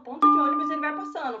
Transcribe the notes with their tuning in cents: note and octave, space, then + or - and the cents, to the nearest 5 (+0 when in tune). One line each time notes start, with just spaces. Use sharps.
D4 +5 D6 +35